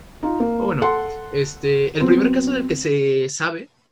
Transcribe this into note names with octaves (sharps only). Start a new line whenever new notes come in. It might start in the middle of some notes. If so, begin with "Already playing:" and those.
D#4 F4
A#3
A4 F#5 C6
F#3 B3 C4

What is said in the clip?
Bueno, este, el primer caso del que se sabe